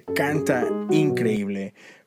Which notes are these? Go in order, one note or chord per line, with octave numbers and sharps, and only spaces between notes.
F#2 A4
F#2
G#4
D#4
G#4
G#3
F#3 F#4
B2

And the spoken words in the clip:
canta increíble,